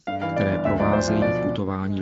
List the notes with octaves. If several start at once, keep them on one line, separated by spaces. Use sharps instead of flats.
G2 F5
E3 F5
G1 D5
G1
D2 E5
F3 D5
D3 C5
F3
B2 D5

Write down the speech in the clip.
které provázejí putování